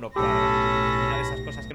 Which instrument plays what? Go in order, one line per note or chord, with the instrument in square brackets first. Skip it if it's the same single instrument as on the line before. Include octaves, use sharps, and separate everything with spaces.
[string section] B1 A2 A#6 [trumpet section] C#4 A5 B5 [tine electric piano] G4 [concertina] A4